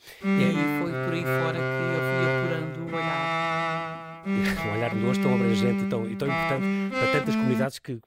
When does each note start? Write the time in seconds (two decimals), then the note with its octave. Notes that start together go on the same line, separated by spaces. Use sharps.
0.23 G3
0.56 D3
0.90 C3
1.24 C3
1.57 C3
2.91 E3
4.25 G3
4.59 E3
4.92 G3
6.26 E3
6.60 G3
6.93 C4
7.27 A3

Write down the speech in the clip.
é? E foi por aí fora que eu fui apurando o olhar um olhar ainda hoje tão abrangente e tão, e tão importante para tantas comunidades que